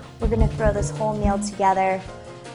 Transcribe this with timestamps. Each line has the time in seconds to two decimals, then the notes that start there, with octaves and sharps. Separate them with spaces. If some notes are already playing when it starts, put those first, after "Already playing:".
0.24 G#2
0.41 D3
0.66 F#2
0.80 D3
1.24 G#3